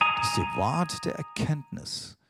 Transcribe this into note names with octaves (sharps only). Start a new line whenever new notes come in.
G#5 A#5 D#6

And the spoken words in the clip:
dass die Worte der Erkenntnis